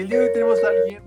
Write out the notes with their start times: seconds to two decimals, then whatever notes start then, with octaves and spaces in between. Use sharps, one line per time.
0.11 A#4 C#5
0.35 A#4 C#5
0.58 A#4 C#5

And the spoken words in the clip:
el día de hoy tenemos a alguien